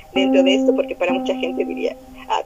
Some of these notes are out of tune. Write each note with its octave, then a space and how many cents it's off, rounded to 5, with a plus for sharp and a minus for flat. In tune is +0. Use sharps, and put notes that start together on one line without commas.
C4 +15
C4 -25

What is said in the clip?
dentro de esto, porque para mucha gente diría, ah,